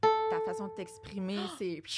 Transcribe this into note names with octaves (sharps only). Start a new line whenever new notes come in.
A4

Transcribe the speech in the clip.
ta façon de t'exprimer, c'est...